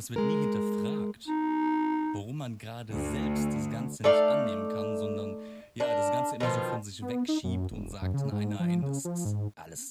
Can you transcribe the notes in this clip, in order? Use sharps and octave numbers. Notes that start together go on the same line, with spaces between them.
G#3 A#4
D#4
D2
A3 D#4 D5 F5
D4 A#4
B2 D#3 F3 F4
B3
D#4
F#2
E1
F#2
C#3
G#2
F3
C#3
F3
G#2